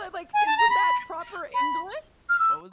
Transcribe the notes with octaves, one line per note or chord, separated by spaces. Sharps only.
G#5
A5
A#5
B5
B5
F6
E6